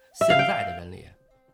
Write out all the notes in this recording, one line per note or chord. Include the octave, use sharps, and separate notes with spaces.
E5
F5
G5